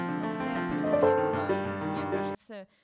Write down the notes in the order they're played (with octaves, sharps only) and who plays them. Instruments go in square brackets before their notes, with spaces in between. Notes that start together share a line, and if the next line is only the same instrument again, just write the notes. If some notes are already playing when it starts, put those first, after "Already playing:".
Already playing: [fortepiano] F3 C4
D3
A3
C4
F3
D3
[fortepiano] A3 [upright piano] D#5
[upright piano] D5
[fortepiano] G2 [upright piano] A4 C5
[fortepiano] D#3
G2
G3
G2
D#3
G2
G3